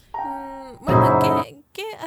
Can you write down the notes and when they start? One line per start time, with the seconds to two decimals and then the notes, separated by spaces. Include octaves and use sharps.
0.14 G5 A#5
0.88 F#2 A#2 C#3 F#3 G#3 D#4 E4 C5